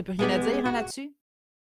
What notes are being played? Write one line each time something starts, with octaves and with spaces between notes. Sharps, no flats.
G#3 B3 G4
F#4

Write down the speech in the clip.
n'as plus rien à dire hein, là-dessus.